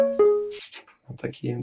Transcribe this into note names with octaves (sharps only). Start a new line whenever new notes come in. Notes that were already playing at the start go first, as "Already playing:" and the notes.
Already playing: A#3 C#5
G#4